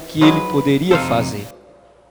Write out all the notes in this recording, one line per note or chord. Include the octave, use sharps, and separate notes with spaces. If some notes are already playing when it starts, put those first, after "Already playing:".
F3 F#3 G#3 B4
F2 C3 D#4 A4 C5 F5